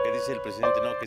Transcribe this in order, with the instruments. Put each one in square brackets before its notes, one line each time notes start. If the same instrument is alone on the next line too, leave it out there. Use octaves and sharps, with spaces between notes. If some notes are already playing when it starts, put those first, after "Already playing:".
Already playing: [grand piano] B4 C#5
C5 D5